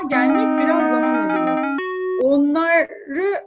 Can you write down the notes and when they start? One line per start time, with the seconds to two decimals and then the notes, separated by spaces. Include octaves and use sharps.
0.12 C4 D#4
0.30 C#4
0.35 C4
0.58 C4
0.80 B3
1.03 C4
1.14 C#4
1.30 C#4
1.36 C4
1.47 C4
1.57 C4
1.63 C#4
1.78 F#4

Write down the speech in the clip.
gelmek biraz zaman alıyor. Onları